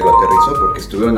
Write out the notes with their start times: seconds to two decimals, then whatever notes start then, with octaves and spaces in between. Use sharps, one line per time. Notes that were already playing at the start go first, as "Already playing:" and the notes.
0.01 A#5
0.13 C6
0.25 A#5
0.37 D#6